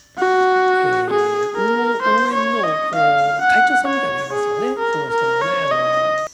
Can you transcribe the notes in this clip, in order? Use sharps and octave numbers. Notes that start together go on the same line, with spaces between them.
F#4
G#4
A#4
C5
C#5
D#5
F5
F#5
C#5
G#4
A#4
A#4
C#5
D#5